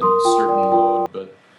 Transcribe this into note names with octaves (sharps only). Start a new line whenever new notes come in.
A#4 C6 D#6
F4 G5
D5 G5
F4 G5